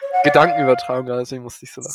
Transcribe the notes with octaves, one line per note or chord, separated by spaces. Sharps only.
C#5
F#5
D5
F5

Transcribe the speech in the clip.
Gedankenübertragung, deswegen musste ich so lachen.